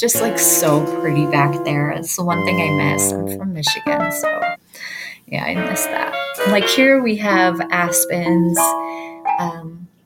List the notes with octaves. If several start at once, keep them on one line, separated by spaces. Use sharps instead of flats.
E3 C#4 F4
G2 C6
A5
D4
E5
D#5
F5
A2 D3 D#4
C#5 F5
E2 D#4 E4 B4
G#3 A#3 C#4 F4 F#4 A#4
E4 F#4 C#6
C5
E4
D5 E5 G#5 B5 C#6 D6
G5 G#5 A#5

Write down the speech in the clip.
just like so pretty back there. It's the one thing I miss. I'm from Michigan, so yeah, I miss that. Like here we have aspens um,